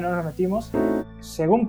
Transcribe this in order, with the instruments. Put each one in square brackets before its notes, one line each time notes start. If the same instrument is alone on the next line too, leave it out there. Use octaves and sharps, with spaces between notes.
[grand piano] A3 C4 E4 [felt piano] C#4 D#4 F#4